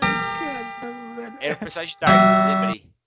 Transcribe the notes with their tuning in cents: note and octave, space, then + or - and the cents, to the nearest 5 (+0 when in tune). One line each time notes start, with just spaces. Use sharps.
G4 +25 A#4 -30
G3 -40 F#4 +0 E5 +0